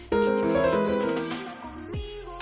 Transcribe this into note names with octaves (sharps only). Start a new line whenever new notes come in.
G#3 A#4
C4
E3
E4 C#5
C5
G#3 B4
C4 B4
E3 A#4